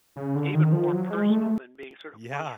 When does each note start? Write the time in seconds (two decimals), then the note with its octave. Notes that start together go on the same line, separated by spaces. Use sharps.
0.16 C#3
0.36 D3
0.54 D#3
0.72 F3
0.92 F#3
1.10 G#3
1.30 A3